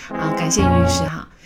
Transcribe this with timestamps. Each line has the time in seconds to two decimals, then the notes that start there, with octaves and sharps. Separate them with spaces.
0.10 E3 G#3 C4
0.58 F2 A#2 C#4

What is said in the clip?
啊，感谢于律师哈。